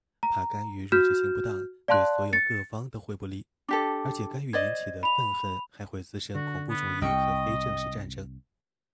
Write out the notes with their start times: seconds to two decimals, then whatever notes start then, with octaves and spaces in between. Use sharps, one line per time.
0.23 A#5
0.92 F#4 F6 G6 E7
1.88 D5 F5 A5 C6 F#6
2.33 A6 C#7
3.69 D4 G4 A4 D6
4.53 C5 D5 D#5 G#6
5.03 B5 F7
6.35 D3 F#4
6.70 B3
7.01 C2 D#5 G5 B5 C#6